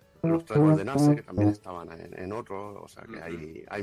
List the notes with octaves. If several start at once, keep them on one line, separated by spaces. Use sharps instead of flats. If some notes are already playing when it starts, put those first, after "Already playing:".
E3
D3
D#3
C#3
D3
G#2